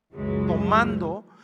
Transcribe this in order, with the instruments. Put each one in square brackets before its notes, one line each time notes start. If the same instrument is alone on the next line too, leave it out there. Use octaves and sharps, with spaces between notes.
[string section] C#2 F#2 E3 F#3 G#3